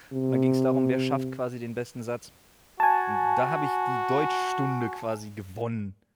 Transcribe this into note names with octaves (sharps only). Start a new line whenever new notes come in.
C3
F#4 G#5 A5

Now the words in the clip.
Und da ging es darum, wer schafft quasi den besten Satz. Und da habe ich die Deutschstunde quasi gewonnen.